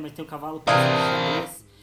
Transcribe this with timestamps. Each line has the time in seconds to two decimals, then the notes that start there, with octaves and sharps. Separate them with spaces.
0.67 C3 E3 D4 A#4 C5 F5 D#6